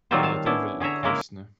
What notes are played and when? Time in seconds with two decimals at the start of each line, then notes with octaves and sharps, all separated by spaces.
0.11 D#3 F#3 G3 C4 F4 C5
0.23 F5 A5
0.46 B3 C#4 D4 E4
0.80 D3 G#4 C#5 E5 A#5
1.03 C#3 G#3 A#3 E4 A#4